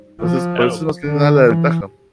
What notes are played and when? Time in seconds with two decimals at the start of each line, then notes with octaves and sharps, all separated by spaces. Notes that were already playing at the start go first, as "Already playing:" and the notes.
0.20 F3
1.05 D3
1.47 E3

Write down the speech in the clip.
Entonces, por eso es más que nada la ventaja.